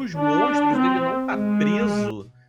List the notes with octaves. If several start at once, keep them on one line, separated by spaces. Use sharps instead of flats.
D4
C4
G#3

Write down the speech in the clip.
os monstros dele não tá preso